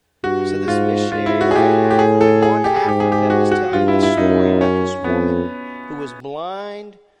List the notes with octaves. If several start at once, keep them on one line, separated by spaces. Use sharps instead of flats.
G2 F#4
G#2 F4
G#2 F4
E4
F#4
G#4
A2 G4
G4
G#4
A4
G#4
G4
G#4
G#2 G4
G#4
G4
F#4
F#4
G2 F4
E4
E4
F#2 D#4
C#4
F2 B3